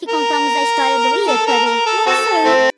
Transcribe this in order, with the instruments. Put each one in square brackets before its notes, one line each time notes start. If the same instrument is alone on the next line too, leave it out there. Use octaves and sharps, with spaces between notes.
[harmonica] A#4
A4
A#4
A#4
A4
C4 F#4 A4
A3 C4